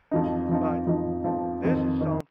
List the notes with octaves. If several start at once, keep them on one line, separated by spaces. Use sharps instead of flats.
F2 F3 D#4
F2 F3 D#4
F2 F3 D#4
F2 F3 D#4
F2 D#3 C4
D#3 C4